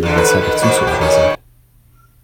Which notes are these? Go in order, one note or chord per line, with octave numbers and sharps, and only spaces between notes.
E2 D3
B4
D#3
G#2 A#3 F#4
A2 G4
D#3 C#4 D#4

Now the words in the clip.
irgendwie zeitlich zuzuordnen sind.